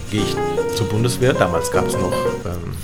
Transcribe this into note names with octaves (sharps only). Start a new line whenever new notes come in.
F2 D3 F3 G4
G#4
A#4
F#2 C#3 F#3
C5
B4
C#2 B2 F#3 A#4
C5
C5
A#4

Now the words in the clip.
gehe ich zur Bundeswehr. Damals gab es noch ähm,